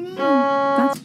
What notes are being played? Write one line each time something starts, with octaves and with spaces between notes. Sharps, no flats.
C#4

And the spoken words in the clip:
name. That's